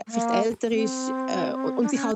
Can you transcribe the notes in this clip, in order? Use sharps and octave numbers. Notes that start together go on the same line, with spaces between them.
A3
A#3
C4
D4
C#4